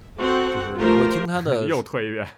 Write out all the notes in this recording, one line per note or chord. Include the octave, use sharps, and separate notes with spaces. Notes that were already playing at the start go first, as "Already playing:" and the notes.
C4 F#4 A4 F#5
F3 A3 F4 G4 A#4 C5